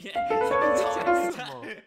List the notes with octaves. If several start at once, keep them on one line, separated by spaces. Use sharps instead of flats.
F5
A4
B4
C#5
D5
F4